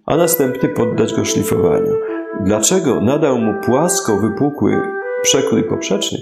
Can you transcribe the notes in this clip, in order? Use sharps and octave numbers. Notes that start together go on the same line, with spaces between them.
B4
B4
E4
E4
A4
A4
E4
B4
A4
G4
G4
B4
A4
E4